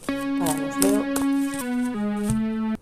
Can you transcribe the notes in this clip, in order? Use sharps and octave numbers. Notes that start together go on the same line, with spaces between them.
C#4
B3
G#3
A3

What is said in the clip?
Para los leo.